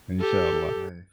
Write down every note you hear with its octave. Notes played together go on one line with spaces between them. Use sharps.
G4 A4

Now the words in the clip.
إن شاء الله. إيه.